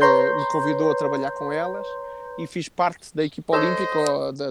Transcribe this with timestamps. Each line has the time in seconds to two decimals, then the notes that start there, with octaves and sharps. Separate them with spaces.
0.01 B4 C#5 A#5 C6 G6
3.53 A4 C5 C#5 D#5 E6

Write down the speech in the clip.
me convidou a trabalhar com elas e fiz parte da equipa olímpica da,